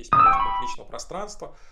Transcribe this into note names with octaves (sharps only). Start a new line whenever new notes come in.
D#6
E6
G5
C#6
B5